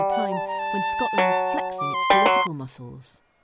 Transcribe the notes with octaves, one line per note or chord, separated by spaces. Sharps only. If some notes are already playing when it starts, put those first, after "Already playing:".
Already playing: G3
F#5
A#5
A5
A#5
A5
F#3
D6
C6
G3
F#3